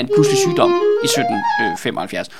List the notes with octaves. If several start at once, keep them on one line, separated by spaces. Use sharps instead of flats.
G#4
G4
F4
F4
G#4
A#4
F5
G#5
A#5
G#5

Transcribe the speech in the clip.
en pludselig sygdom i 1775.